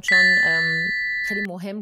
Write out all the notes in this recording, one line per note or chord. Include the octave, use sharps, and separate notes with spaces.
A6 B6